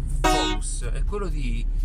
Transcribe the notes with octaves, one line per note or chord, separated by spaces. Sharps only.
D#4 F#4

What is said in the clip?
focus è quello di,